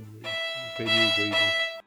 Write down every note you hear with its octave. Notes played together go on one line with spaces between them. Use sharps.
E5
E5
E5